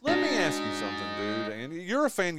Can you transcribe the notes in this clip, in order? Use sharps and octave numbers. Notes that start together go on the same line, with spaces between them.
D4 D#4 F#4 G#4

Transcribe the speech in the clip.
Let me ask you something, dude. And you're a fan.